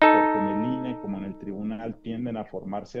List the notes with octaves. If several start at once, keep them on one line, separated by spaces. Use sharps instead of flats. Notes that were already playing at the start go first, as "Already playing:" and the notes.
D#4 A4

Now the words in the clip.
porque en el INE como en el tribunal tienden a formarse